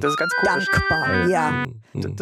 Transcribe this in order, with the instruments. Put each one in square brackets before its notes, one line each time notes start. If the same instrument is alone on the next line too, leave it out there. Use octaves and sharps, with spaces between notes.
[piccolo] D#6
F6
[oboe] B4 [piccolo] G6
[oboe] G4
C4
B3
B3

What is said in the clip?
Das ist ganz komisch. Dankbar, ja. ja. Mhm.